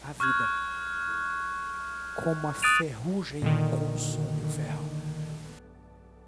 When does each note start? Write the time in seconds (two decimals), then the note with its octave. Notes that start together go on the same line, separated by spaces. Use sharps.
0.20 C#6 F6 F#6 G#6
2.62 D#6 F#6 A6 D7 D#7 F7
3.42 A#2 D3 D#3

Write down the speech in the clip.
a vida, como a ferrugem consome o ferro.